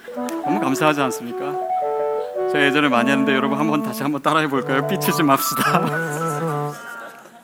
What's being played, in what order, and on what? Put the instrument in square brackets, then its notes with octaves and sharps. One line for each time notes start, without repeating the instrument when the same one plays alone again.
[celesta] B4
[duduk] B3 [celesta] D5
[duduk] E4 [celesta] E5
[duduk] D4 [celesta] F#5
[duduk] E4 [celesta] E5
[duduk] F#4
A4
F#4
[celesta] F#5
E5
F#5
[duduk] A4 [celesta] D5
[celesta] D5
B4
[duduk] F#4 [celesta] D5
[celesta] B4
[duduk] A3 [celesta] D5
[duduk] D3 [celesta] B4
[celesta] E5
B5
D6
E6
D6
E6
[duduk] D3 [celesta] E6
[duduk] E3
D3
[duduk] E3 [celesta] F#6
[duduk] D3
[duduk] E3 [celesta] E6
[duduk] D3
E3
[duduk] D3 [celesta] D6